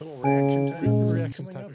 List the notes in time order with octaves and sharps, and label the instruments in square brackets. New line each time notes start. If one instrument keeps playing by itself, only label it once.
[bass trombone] C#3 [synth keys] G#5 D7
[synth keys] A#2 C#4 [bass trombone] G#3